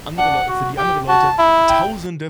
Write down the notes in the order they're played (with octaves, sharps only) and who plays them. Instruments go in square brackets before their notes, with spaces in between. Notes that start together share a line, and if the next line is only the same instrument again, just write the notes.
[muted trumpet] D4 [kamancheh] F#5
[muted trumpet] F#4
[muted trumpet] G4 [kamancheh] G5
[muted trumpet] F#4 [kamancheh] A5
[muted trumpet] E4
[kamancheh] G5